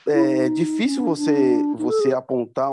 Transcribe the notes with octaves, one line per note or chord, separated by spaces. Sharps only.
E4
D#4
C#4
D4
D4
D#4
A4
G#4